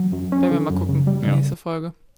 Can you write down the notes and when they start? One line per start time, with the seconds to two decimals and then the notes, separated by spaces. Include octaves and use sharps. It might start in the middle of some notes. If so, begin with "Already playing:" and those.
Already playing: F#3
0.12 F#2
0.32 C#4
0.51 D3
0.70 F#2
0.89 C#3
1.07 G3
1.27 C#3